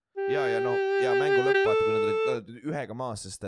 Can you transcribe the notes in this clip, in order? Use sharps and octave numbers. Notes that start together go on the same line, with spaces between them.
G4
G4
A4